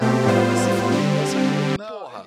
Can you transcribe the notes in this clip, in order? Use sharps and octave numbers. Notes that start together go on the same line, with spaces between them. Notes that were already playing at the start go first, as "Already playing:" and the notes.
Already playing: B2 A3 C4 G4
A2 G3 B3 F4 C5
D3 G3 C4